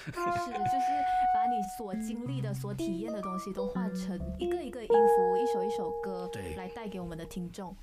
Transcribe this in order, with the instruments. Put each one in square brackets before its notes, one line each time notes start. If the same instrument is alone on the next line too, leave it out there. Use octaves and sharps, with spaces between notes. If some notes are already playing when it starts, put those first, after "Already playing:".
[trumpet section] F4
F#5
[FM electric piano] A3
C3
E4
D#5
D6
B4
F#3
C#2
F4
[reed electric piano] A#4 G#5